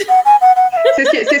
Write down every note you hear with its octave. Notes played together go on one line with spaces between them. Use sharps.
F#5
G#5
F#5
F#5
F#5
E5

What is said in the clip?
c'est